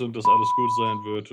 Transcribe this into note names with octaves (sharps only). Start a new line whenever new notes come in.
B5